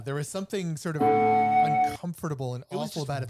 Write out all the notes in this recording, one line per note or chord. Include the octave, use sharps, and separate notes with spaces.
A2 D3 A3 F#5